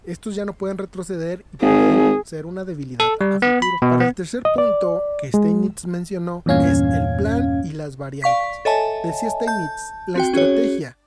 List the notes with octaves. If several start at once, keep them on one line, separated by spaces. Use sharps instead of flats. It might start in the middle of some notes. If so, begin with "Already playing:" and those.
G#1 G#4
A4
G3
B3
B5
B2
B3
D#5
D5
G#3
E2 G2 A#2 C#4 F5 G#6
D5 F5 C#6 B6
A4 C#5 D#5 E5 G#5 A5
A5 G6
C4 F#4 G5
C#4 F#4 G#4 C#5